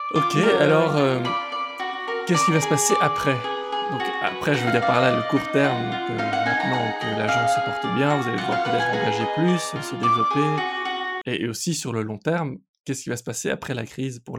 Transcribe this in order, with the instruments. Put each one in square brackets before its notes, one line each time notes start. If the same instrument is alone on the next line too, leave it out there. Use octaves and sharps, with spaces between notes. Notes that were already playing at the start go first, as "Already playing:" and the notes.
Already playing: [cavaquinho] D5
F4 D6
A#4
F4
F4
D5 B5
D5
F#4
A#4
D5 A#5
G#4
D5
B4
G#4
G#4
F#4
B4
D#4 F#5
F5
D5 F5
D#5
D5
D#4
F4 F#5
F4
D#4 F5
F#5
D#4 G#5
A#5
G#4 F#5
G#4 D#5
G#4 F5
G#4
D5
F#4
F4 F#5
F5
B4 F#5
G#5
G#4 A#5
D#5
D5
F4
D5 D6
G#4
F#4
F#4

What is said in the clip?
Ok, alors euh, qu'est-ce qui va se passer après? Donc après, je veux dire par là le court terme. Donc euh, maintenant que l'agence se porte bien, vous allez devoir peut-être engager plus, se développer, et, aussi sur le long terme, qu'est-ce qui va se passer après la crise pour